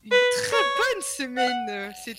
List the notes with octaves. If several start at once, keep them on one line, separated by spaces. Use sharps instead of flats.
B4
C#5
F#5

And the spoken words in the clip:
une très bonne semaine euh, cette